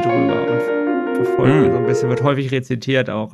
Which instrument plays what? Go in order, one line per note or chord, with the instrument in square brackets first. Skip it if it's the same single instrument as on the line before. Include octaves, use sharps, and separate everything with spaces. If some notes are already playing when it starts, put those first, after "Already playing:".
Already playing: [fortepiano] F4
C#5
[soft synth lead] C#4
[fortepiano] A#4
[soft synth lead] D4
[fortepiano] A#4
[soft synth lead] D4 [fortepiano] A#4
[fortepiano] F4
[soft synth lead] C4
[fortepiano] A#4
[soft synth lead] F#4
[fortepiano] F4
[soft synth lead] G4 [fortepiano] C#5
[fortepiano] F4
[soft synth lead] G#4
[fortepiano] A#4
[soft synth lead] A4
[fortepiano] A#4